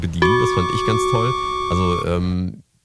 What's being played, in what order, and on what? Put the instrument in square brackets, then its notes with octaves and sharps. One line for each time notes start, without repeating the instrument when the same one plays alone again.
[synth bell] F#4 [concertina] C#6 D6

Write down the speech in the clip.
bedienen. Das fand ich ganz toll. Also ähm,